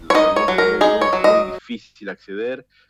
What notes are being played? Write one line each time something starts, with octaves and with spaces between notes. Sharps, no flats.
C#5
D#4 D#5
C#5
F#3
A#4
D#4 G#4
C#5
F#3
D#5